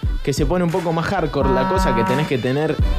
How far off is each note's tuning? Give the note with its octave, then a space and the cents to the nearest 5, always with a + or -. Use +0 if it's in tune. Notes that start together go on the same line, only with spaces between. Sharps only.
F#3 +35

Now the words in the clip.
que se pone un poco más hardcore la cosa, que tenés que tener